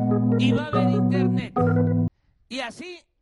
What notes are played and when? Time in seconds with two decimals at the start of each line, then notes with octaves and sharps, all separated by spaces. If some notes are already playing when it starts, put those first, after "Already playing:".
Already playing: A#2 G#3 B3
0.11 G#4
0.32 A#4
0.52 A#4
0.73 A#2 F#3 B3 G#4
0.93 G#4
1.14 F#4
1.56 G#2 E3 B3 G#4
1.67 A#4
1.76 B4
1.87 B4